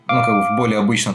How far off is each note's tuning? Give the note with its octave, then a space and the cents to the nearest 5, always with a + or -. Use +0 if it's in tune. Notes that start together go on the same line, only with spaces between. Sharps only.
F5 +0 D6 +0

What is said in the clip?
Ну, как бы в более обычного.